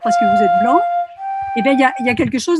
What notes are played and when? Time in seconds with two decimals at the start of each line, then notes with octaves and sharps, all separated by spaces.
0.01 F5
1.18 G5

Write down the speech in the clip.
parce que vous êtes blanc, eh bien, il y a, a quelque chose